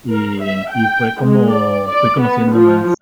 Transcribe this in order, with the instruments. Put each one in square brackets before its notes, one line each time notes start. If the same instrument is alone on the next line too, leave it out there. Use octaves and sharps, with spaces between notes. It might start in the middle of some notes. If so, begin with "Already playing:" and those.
[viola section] A#4
E5
G5
G#3
D5
D5
B3
F3